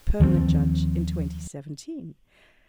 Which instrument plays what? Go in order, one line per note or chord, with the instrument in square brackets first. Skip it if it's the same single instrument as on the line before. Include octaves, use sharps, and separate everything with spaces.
[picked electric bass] D#2 F3 A3 C4